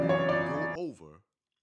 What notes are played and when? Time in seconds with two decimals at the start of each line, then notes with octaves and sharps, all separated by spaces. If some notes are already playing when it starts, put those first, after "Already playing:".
Already playing: E2 C#3 F#3 D5
0.09 C#5
0.29 D5